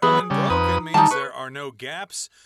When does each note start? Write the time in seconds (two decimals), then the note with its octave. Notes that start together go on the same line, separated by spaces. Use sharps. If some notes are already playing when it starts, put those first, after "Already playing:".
0.02 E3 B3 G#4 B4
0.30 C#3 G3
0.50 F2 D#4 B4 D#6
0.94 D#3 G3 D#4 A5
1.11 B4 C#6